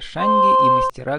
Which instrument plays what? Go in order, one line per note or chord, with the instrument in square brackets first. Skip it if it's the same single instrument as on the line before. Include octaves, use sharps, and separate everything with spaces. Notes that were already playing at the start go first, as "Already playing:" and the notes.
[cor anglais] C5